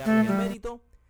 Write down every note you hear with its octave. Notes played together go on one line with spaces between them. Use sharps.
A3
G3